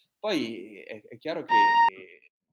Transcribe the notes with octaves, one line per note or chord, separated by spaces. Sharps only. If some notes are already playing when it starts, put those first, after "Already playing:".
A#5